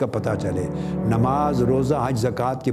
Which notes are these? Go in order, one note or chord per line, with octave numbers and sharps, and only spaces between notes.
D2 D3 E3 F#3 A#3